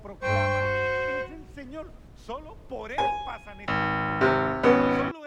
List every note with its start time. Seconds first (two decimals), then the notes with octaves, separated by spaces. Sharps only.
0.22 G2 C5 G5 C#6
0.62 F#4
2.98 G#5
3.68 G#1
4.21 C3
4.63 G#1 B2 B3 C#4